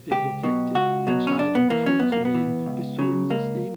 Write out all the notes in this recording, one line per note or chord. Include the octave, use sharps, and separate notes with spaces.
C#2 G4
B2 F#3
C#2 F#4
B2 F#3
C#4
F#2 D4
B3
E3 A#3
C#4
F#2 B3
A#3
B3
E3
C#2
C#3 F#3
C#2 A#3